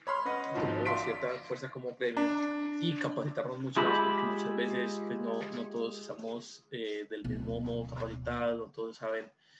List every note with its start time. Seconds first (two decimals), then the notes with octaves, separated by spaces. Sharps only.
0.07 C#5 B5 C6 F6
0.25 C#4 B4 D#5 F#5
0.54 G#1 G#2 F3 F#4
0.85 D5 E5 F5 C6 B6 D7
2.17 D4
3.77 G#3 F4 G4 E5 B5
7.24 D1 B2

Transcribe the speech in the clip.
tomamos cierta fuerza como premio y capacitarnos mucho más porque muchas veces pues no, no todos estamos eh, del mismo modo capacitados, no todos saben